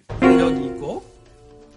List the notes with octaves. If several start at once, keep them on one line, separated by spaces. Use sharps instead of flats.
C4 F4 F#4 A#4